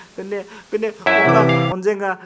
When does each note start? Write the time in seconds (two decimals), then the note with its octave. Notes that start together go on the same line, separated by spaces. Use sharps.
1.06 F#2 E4 E5
1.25 C3 E3 D6
1.49 F5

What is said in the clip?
근데 근데 뭔가 언젠가